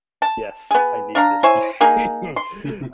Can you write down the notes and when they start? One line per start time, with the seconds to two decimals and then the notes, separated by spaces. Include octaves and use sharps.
0.22 A5
0.71 B3 G#4
1.15 D4 F5 A#5
1.43 E4 C5 C#5 G#5
1.81 A#3 D#4 G#4
2.36 C6